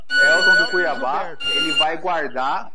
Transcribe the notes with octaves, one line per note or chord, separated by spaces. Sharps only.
F#6
F6